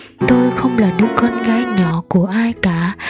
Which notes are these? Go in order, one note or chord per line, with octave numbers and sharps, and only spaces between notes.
C3 F#3 C4 F#4 A4
A3 C#4 F4 F#4 A#4